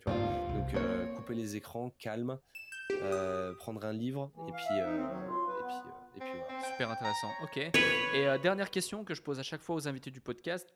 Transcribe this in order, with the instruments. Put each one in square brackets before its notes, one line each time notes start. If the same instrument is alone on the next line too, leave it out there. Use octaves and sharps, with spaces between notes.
[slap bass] G#2 D3 A#3 [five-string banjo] G3 C4 F4
[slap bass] D2 G2
C2
[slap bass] A#3 [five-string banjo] C4 C#5
[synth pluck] E7
G6
G4
D#6
[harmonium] E3
F5
E5
D#4
C4
F#3
F4
B4
B3
[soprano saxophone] C4
C4
G5
A#5
C#5
[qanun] B4 C#5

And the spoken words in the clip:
vois Donc euh, couper les écrans, calme, euh, prendre un livre et puis euh, et puis et puis voilà. Super intéressant. Ok. Et dernière question que je pose à chaque fois aux invités du podcast,